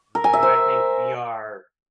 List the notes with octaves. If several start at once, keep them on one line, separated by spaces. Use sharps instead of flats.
A#4
G#5
E5
C5